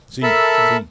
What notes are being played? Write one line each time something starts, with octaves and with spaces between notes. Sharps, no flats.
A4 A#4 E5 A5 B5